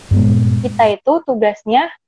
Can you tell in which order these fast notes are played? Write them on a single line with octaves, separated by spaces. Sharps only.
G2 B3 G#3 A#2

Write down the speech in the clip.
kita itu tugasnya